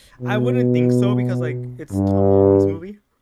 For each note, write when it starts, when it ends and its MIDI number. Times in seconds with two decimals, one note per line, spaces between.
0.21 1.80 47
1.92 2.71 43